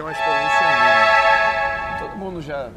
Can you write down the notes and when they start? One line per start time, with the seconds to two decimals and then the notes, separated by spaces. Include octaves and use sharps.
0.11 C#5 E5 G#5 A5